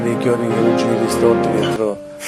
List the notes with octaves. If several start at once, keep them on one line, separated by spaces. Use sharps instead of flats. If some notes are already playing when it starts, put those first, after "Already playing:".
Already playing: A#2 G#3 C4
C3 G3 C4 F4 G#4
F2 C#3 G3 A#3 F4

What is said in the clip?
dei chiodi arrugginiti storti dentro,